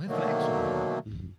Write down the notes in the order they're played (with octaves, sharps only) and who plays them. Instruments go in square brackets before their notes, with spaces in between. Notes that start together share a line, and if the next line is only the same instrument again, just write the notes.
[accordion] B2 D3 D#3 F#3 A3 A#3